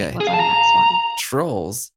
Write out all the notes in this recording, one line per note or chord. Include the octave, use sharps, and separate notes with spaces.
G#4
F5
A5
A#5